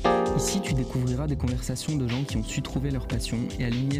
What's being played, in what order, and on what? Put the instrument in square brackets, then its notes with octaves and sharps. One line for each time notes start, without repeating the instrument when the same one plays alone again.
[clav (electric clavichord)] F3 A#3 G4 G#4 D5